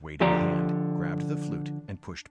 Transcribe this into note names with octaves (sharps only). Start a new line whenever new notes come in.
D3 F3 G4 D5 A#5